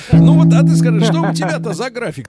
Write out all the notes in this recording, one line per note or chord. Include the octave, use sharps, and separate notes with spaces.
E3 C#4